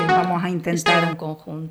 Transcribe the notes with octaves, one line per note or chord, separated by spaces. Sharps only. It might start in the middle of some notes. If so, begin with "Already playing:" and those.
Already playing: G#4 A#4
F#4
G#4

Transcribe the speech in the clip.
Bien, claro. Vamos a intentar un conjunto.